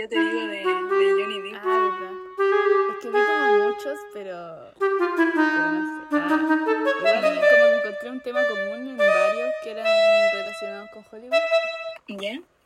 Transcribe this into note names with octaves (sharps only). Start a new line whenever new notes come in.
E4
F#4
G4
F#4
G4
G#4
G4
G#4
G4
F4
E4
D#4
D4
D#4
D#4
A4
C#5
E5
D#5
D5
D5
D5
D#5
E5
E5
E5